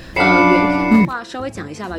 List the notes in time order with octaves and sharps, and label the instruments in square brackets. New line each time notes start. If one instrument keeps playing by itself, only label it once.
[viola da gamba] F#2 [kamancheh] D4 [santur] F5 F#5 B5 [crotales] C7 C#7 E7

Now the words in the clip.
呃，原片的话稍微讲一下吧。